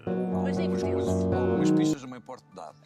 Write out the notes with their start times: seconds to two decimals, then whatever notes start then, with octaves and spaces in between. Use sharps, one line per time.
0.07 A#2 F#3
0.17 B2
0.27 A#2
0.32 F#2
0.57 F#3
0.82 F#2
1.07 F#2
1.32 B2 F#3
1.46 A#2
1.57 G#2 D#3